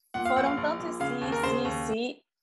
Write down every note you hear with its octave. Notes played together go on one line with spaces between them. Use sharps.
A#2 F#5
F5
A#1 F#5
F5
A#1
A#2
C#3 F5
D#2
A#4
C#3 C5
D#2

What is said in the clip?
foram tantos se, se, se,